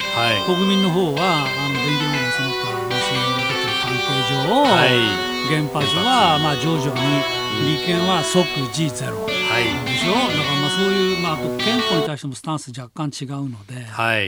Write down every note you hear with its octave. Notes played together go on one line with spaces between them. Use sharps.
G3 C5
F#2
B3
E3
G3 C5
F#2 C5
B3 C5
B4
E3 A4
B4
F#4
G3
G4 B4
F#4
C4 G4
G4
F#4 A4
G4
G3
G4
B4
C4
F#3 F#4
E2
B3
C3
F#3 F#4
E2
B3
C3
E4 F#4
B2
B2
A3
E4
B2
B2
A3
F#3 D4
E2
E2 C4
A3
B2 B3
D4
F#3 F#4
E2
E2
B2
A3 G4
F#4
D3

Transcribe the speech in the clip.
はい、国民の方はあの電気ローレンその他の支援を受けている関係上、はい、原発はまあ徐々に、利権は即時ゼロ、はい、でしょ、だからまあそういう、まあ、あと憲法に対してもスタンス若干違うので、はい。